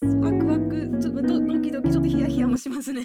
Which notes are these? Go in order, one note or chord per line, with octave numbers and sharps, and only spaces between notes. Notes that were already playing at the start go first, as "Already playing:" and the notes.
A#1 G#2 E3 A#3 C#4
G#4
F#4
E4
B3 D#4
A#3 C#4
B3 D#4
B3 D#4
C#2 C#3 E3 C#4 E4
A#3 C#4
B3